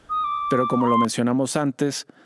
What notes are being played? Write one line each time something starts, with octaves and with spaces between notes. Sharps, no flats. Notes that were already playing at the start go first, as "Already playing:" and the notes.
D#6
D6
A#5
C6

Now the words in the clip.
Pero como lo mencionamos antes,